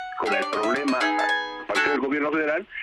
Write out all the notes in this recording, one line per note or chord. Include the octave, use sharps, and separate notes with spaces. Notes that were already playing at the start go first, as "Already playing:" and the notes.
Already playing: F#5
D4 G4
C#5
D5
D#5
E5
D5
D#5
B3 D#4 G#4 E5
A5
G#5
A3 D4 F#4 A4 G#5